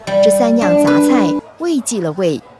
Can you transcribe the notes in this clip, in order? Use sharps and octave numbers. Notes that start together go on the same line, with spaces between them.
G3
D4
B4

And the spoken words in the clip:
这三样杂菜慰藉了胃，